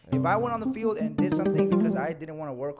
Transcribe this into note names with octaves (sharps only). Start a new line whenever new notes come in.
C3 C4
C4
A#3
A3
D3 G3 D4
D#3 D#4
F3
G3 G4
D#3
G3 G4
F3 G3 F4
A3
G3